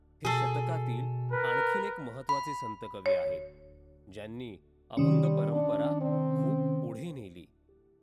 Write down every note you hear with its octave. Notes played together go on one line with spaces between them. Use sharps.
B2 G#4 A4
A#4 B4
B5
C#5
C3 D#3 G3 C#4
D4
C4